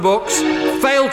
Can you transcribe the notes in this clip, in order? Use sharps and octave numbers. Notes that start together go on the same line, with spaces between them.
D#4 F#4 A#4 C#5 A5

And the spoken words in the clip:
books, failed